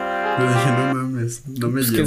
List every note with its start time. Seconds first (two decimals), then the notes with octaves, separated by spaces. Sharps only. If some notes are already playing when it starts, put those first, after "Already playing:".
Already playing: G3 C4 F4
0.24 G#4
0.54 G4